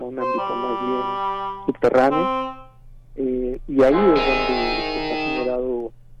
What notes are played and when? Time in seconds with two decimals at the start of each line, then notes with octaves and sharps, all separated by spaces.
0.20 C5
0.38 G3
2.11 C4
3.91 E4 G#4 C5
4.16 D#3 D#4